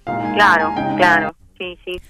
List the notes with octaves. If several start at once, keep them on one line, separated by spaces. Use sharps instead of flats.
A#2 G#3 D#4 F5
G#5
A#5
G#5
C#3 G#3 D#4 G5
F5